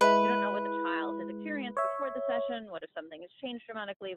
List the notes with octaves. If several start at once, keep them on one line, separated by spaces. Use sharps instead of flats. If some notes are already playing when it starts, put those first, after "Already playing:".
G#3 E4 B4
C#5 E5